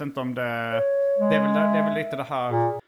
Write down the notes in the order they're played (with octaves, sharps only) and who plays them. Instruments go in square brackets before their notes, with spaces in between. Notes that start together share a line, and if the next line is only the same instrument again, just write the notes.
[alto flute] C#5
[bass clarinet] G#3
[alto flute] E5
[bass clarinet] A#2 [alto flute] G#4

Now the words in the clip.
inte om det... Det är, väl, det är väl lite det här